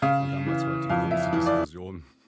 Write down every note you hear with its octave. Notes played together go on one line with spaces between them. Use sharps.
C#3 F5
E3
F2 F5
E5
E3
D5